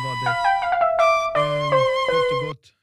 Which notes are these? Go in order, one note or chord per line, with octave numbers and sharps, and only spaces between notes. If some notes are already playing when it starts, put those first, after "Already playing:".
Already playing: B5
F5
G5
F5
F5
E5
E5 D6
D5 C6
C5
B4